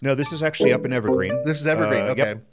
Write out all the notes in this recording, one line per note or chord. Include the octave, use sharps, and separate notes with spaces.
A5 D6
E3 G#3 A3 D4 B4
C3 C4 A#4
D5
C#5